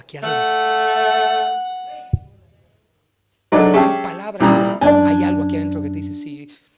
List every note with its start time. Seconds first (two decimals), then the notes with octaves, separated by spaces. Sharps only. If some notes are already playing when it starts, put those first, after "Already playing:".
0.23 A3 F#5
3.52 G#2 F#3 A3 D4 D5 D#5
3.74 C#4 G4 G#4 E5 A5 C#6
4.40 C2 A#2 E3 G3 A#5 D#6
4.81 F#2 D4 D5 G#5